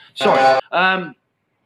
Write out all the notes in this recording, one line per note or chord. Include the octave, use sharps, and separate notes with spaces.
C3
B2
C3